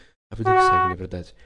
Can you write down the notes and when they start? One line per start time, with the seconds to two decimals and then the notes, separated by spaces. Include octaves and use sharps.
0.46 F#4